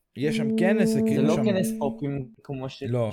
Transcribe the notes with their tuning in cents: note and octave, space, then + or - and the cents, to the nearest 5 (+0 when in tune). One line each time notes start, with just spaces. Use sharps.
A3 +15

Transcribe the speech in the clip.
יש שם כנס, זה הקרינו לא שם, כנס פופים כמו לא.